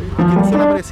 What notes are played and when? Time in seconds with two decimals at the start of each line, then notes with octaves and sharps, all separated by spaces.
0.18 F3
0.36 G3
0.54 D4